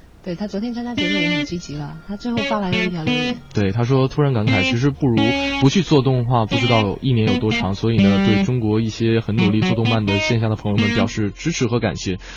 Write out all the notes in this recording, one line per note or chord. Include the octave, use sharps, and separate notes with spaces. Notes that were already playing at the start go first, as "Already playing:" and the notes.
D4
C#4
A3
B3
C4
C#4
C#4
C4
B3
A#3
G3
F#3
F#3
B3
D#4
A#3